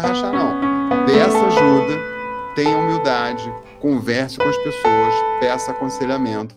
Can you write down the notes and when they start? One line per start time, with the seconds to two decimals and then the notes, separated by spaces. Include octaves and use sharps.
0.04 B3
0.33 C#4
0.62 C#4
0.91 B3
1.14 A3
1.35 A4
1.57 B4
2.66 A4
4.40 B4
4.85 A4